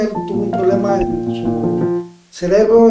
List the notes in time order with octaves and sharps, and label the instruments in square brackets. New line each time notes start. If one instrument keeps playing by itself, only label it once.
[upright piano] F3 A5
A#2
A#2 F5
A#2
F3 G5
A#2
A#2
A#2
F3
F3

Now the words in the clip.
Él tuvo un problema en su cerebro